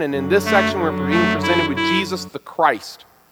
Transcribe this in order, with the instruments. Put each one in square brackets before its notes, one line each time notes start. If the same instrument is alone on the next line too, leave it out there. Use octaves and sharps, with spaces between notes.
[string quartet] F#2 D3 F#3
[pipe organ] A3
A3
E4
E4